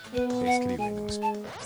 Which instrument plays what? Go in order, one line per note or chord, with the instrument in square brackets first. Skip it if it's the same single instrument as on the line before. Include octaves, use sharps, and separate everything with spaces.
[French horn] B3 [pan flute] B4
[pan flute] F#5
[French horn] G#3 [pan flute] G#5
[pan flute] A5